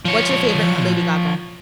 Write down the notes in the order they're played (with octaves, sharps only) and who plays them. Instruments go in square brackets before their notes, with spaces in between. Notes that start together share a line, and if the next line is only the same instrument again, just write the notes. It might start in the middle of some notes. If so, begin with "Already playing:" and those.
[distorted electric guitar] F3 C#5